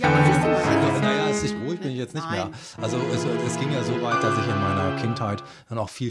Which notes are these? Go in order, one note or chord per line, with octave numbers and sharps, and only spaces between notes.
E2 D3 B4 G5 C#7
A4 D#5 A5
G#2 C#3 D#4 E4
G#3
A#2 E3 F4 G#4 B4
C#3 E5 G5 D6 F#6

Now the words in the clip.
Ja, aber siehst du mal. Das ist, naja, es ist ruhig bin ich jetzt nicht Nein. mehr. Also es, es, ging ja so weit, dass ich in meiner Kindheit dann auch viel,